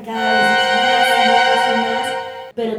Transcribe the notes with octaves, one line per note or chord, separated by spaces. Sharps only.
A#4 C5 F#5 G5